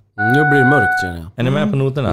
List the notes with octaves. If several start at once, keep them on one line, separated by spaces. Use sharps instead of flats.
F#5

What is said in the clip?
Mm, Nu blir det mörkt känner jag. Är ni med på noterna?